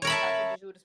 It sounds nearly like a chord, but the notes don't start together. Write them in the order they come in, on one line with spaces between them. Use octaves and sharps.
C#5 A#4 B5 E5 A5